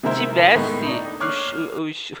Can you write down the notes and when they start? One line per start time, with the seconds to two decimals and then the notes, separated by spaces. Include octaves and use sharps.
0.03 C3 D#3 G#3 E4 A#4 C5
0.55 A2 D#3 G#3 B3
0.86 D4 D#4
1.20 C#5 D6 F6 F#6 C7
1.48 F6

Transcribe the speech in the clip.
tivesse os, os,